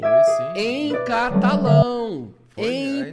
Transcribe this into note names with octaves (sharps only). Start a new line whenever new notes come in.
E5 D6 G#6 D7
G#4
B4 D5
F#3 G3 A3 C#4
D3 E5